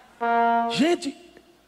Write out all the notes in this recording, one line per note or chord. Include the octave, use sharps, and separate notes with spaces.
A#3